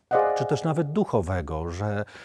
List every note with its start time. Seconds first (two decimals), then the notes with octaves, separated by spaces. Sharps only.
0.11 G#4 C5 D5 D#5 F5 F#5